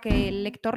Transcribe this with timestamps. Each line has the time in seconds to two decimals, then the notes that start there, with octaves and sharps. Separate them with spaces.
0.10 B3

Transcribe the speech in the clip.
que el lector